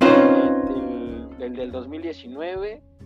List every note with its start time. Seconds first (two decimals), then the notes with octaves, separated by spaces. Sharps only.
0.01 C4 C#4 D#4 F4 B4 C5